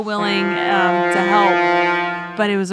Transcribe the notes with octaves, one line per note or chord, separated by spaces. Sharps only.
E3 F3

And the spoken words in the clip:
willing um, to help. But it was